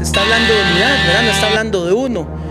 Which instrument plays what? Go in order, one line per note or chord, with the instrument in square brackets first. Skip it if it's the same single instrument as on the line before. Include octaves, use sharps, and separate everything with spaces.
[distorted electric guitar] G3 C#5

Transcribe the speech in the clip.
Está hablando de unidad, ¿verdad? No está hablando de uno.